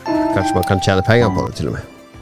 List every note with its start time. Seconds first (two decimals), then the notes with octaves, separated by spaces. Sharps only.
0.06 D#4 E4 E5 A5
0.40 G5
1.21 F#2 B5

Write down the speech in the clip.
Kanskje man kan tjene penger på det, til og med.